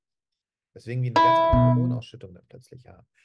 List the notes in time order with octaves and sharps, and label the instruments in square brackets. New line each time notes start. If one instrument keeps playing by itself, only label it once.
[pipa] E4
[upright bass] B2